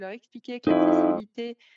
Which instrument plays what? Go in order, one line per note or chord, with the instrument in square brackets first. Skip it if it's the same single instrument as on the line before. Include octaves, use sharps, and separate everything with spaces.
[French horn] F2 [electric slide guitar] D#4 E4